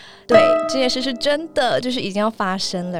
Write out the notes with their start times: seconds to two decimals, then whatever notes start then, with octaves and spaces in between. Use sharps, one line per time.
0.31 D#4 E5